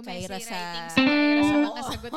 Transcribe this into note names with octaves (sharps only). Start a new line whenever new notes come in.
C4
D4